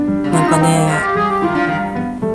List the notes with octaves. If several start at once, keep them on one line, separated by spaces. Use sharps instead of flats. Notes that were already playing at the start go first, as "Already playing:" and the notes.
C#3
C3 F4
D#4
C4
A#3
F3 G#3
G4
G#4
G4
D#3 F4
F3
D#3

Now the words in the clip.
なんかね